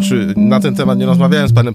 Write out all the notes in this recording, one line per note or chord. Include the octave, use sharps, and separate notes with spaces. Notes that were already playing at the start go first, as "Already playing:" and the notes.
Already playing: G3
G#3
G3
G3
F3
G3
A#2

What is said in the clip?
czy na ten temat nie rozmawiałem z panem